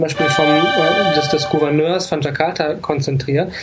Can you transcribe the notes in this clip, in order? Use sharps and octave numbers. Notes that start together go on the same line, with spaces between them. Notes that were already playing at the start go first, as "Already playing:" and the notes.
D5 G5